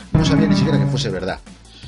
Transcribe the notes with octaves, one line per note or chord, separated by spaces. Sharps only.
D#3
C#4
G#3
G3
C#3